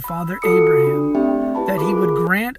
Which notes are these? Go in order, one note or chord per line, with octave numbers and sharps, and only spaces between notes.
B5 E6
F4 F#4 A4 D#6 C#7
D4 B5
A3 C4 G4 D5 E5 G5
E4 G4 B4 A5 B5
F4 G#4 A#4 B5 D6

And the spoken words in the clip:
father Abraham that he would grant